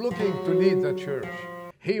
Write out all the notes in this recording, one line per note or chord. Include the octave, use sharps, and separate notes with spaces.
F3
F#3
F3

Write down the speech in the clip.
looking to lead the church. He